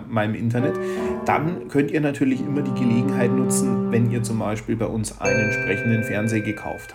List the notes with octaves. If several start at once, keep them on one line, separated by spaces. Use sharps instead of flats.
G3 F#4 D5
D#2 A2 E4
C3 G3
C3 B4 C5 G6 D7 E7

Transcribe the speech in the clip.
meinem Internet, dann könnt ihr natürlich immer die Gelegenheit nutzen, wenn ihr zum Beispiel bei uns einen entsprechenden Fernseher gekauft